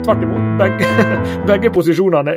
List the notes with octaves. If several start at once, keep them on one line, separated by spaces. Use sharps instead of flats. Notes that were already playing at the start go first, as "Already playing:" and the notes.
Already playing: E2 B4
A2
A2
A2 C5
C5
A2
F2 B4
F2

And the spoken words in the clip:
Tvert imot. Begge, begge posisjonene